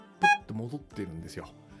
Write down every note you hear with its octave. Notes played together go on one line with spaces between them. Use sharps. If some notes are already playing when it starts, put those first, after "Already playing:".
G#5